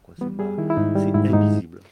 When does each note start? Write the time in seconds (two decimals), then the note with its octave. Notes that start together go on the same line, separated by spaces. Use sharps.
0.21 G3 B3
0.39 G3 G#4
0.58 D#3 E4
0.70 E4
0.77 G#2 D#4
0.95 G3
1.14 G#2 E4
1.33 G#2 D#4